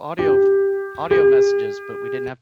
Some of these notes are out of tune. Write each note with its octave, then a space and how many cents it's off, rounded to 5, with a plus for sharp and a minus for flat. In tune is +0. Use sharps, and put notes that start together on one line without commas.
G4 +5
G4 +40